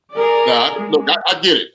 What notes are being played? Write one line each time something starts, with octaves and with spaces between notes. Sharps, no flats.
G#4 A#4 D5
G#3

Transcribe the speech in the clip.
Nah, look, I, I get it.